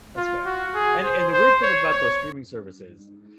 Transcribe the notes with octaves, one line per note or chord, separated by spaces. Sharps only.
F4
F#4
G#4
C5
C5
C#5
C#5